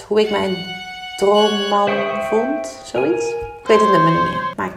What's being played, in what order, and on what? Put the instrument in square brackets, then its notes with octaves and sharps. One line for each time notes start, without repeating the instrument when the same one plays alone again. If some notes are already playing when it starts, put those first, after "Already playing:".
[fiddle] F#5
C#5 F#6
[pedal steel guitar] C5 E5 G5 C#6 D#6
A#4 G#5
[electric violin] C5 C#5